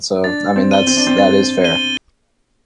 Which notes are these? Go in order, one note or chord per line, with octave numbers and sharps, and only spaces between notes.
D4 A6
C4
D#7 G7
C4
D4
C4
D4 A6
D#7 G7